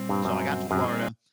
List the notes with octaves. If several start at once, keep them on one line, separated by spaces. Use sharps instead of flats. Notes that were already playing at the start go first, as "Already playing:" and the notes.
Already playing: A#2 G3 C4
G2
F#2
F#2 A#2 G3 C4 D#4 G#4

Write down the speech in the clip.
So I got to Florida.